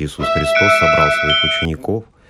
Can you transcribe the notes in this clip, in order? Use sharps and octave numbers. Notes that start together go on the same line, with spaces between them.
E5
F#6 C#7 D7
G7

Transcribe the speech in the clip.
Иисус Христос собрал своих учеников